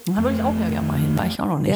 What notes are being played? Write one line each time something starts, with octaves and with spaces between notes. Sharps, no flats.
F2 A3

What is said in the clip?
Da würde ich auch ja gerne mal hin, war ich auch noch nicht.